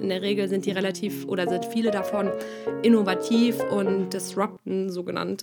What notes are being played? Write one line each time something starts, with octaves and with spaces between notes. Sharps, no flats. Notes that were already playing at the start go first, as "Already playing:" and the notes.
Already playing: C#3 A3
C#3
F3
C#3
A#3 F5
F4 D#5
C#5
D#5
A3 C#5
C#3 A#4
D#4 A4
A4
A#4
C#3
C5
F#3 A#4